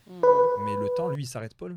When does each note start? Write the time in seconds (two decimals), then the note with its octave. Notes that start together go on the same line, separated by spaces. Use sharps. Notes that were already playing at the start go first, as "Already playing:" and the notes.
0.23 B4